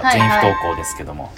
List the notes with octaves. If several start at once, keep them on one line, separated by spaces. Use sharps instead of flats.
A5 C6 G6 A#6 C#7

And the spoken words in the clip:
はいはい全員不登校ですけども。